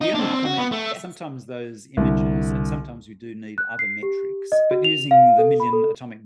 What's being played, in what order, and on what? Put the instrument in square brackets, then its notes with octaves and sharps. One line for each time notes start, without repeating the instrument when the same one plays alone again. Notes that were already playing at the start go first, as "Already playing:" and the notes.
[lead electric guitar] D#4
C4 D4
C4
F#4
B3
A3
[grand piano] C2 D3
[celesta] F#6
C7
G4
D#5
F#4
F7
F5
A4
B5
A4